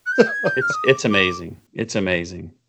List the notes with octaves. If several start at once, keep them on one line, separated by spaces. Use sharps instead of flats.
F#6
G6
G#6
G6
F6
D#6
D6
D6